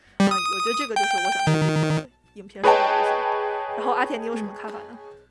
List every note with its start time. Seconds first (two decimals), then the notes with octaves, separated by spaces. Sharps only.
0.20 G3
0.31 D#6
0.96 G5
1.47 D#3
2.64 G#4 B4 C#5 D#5 G5 A5